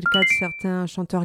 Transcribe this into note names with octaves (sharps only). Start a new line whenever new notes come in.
F6
F#7
C7
D7